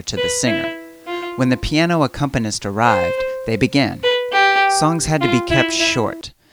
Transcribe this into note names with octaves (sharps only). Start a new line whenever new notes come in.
B4
E4
F4
C5
B4
G4
F4
E4
E4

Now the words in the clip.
to the singer. When the piano accompanist arrived, they began. Songs had to be kept short.